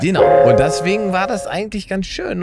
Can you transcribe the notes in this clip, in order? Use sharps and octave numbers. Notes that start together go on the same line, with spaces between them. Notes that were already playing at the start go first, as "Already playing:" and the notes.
G#4 C5 C#5 F5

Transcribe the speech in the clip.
Genau. Und deswegen war das eigentlich ganz schön.